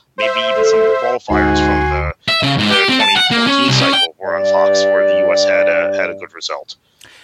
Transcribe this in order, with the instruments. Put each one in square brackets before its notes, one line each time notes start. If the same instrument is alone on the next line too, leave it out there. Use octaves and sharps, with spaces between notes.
[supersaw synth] C5 E5
[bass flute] A4
[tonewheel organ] D2 C6 [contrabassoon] G#2 [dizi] F#4 [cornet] G#5
[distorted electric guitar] E5
C#3
G#2
G4
C4
A5
F#5
A#3
C#4
C2
C#4
G5
[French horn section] G2 D5